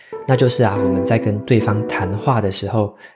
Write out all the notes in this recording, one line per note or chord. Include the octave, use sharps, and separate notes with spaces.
A4
B4
C4 E4 G4 B4
A#3 D#4 F#4 B4
A4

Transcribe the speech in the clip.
那就是啊，我们在跟对方谈话的时候，